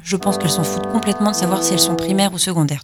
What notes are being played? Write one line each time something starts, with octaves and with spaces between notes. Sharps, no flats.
G2 A3 B3
E3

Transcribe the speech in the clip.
je pense qu'elles s'en foutent complètement de savoir si elles sont primaires ou secondaires.